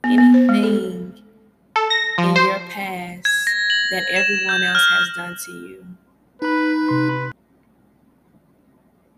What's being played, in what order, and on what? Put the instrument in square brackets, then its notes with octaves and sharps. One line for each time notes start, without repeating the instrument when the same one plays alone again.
[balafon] B3
B3
C5
G#3
A4
[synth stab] A4
A#6
F3
C5
[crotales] G#6
A#6
F#7
E7
G6
F6
[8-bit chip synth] D#4 B5 [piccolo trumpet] B4
[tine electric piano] C3 C6 [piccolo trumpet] B4